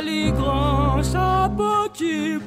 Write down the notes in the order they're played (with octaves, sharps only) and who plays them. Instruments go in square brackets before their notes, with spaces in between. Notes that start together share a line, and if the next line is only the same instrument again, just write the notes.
[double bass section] C2 C3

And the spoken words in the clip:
li grand sa petit